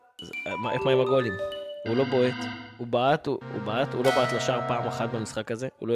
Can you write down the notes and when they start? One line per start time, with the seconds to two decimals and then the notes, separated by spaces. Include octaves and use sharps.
0.19 F#7
0.33 D7
0.51 B5
0.64 A5
0.79 G4
0.92 D5
1.07 D#6
1.20 A6
1.39 D5
1.52 F#7
1.86 A2 B3 F5 A#5 B5 G6
3.41 C3 A#3
4.05 D#5 E5 F#5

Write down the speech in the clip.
זה- מה מה עם הגולים? הוא לא בועט. הוא בעט, הוא, הוא בעט, הוא לא בעט לשער פעם אחת במשחק הזה, הוא לא